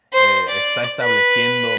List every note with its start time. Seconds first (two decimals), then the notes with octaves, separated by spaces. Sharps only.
0.13 C5
0.48 D5
1.01 B4